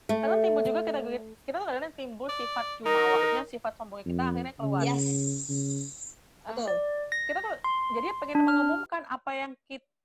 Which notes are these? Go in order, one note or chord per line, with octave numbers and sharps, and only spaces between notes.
A3
D5
D#4 A#4
F2
C#3
C#3
D5
A#6
C6
D4
F6